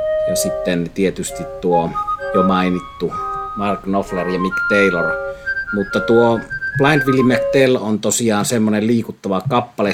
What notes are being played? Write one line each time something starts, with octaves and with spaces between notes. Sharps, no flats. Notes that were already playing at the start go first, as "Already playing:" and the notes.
Already playing: D#5
G4 C#5
G4 C#5 F5
G#5
D#6
D#6
G4 C#5 G6
D#6
D#6
C#6
G4 C5 D#6
D#4 G#4 C5
C#6
C#6
C6
F6
G4 C#5
G6
G6
F6
G#6
F4 A#4 C#5 F6
F6
G#6
G6
G6
G#6
F4 C5 G6
G6
D#6
C6
C#5